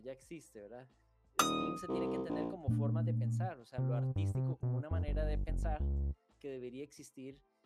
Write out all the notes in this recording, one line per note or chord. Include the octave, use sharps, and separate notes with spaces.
D#1 D#6
C2
A#1
A#2 A3 A#3 D4
C3
G2
C3
B2
F2
G1
F1
G#1
C#2